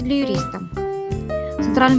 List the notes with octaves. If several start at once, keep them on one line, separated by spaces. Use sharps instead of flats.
C4
E6
G4
D#5
G2